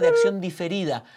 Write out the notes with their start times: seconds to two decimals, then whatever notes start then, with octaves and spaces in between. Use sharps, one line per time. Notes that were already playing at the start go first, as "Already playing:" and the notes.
0.01 B4
0.11 A#4